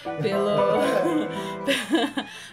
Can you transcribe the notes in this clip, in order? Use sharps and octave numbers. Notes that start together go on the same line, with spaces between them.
E3 D5 F#5
G3 C5 E5
E5
B3 B4 D5
F#5
E3 C5 E5
E3
G3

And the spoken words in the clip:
pelo